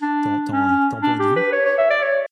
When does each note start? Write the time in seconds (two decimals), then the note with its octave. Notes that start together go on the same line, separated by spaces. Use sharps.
0.02 D4
0.52 C#4
1.02 D4
1.20 G4
1.36 B4
1.53 C#5
1.65 C#5
1.78 E5
1.90 D5
2.03 C#5